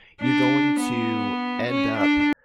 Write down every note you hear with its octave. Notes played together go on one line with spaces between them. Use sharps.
D4
B3
C#4
D4